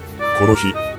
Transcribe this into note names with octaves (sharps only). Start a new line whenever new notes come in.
D5
A#4
D#5